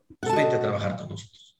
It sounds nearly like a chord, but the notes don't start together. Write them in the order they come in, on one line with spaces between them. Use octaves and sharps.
F#5 A4 A5 F#4 D#5